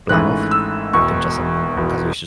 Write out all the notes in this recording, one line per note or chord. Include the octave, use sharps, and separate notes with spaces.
G#1 G#2 E3 A3 C#4 F#6
E6
E1 E2 B2 C#6
E1 E2 B2